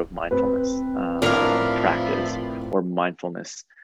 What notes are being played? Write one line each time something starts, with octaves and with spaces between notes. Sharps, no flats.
C4 B4
A2 F3 D4 E4 F4 A#4 F5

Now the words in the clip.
of mindfulness uh, practice or mindfulness,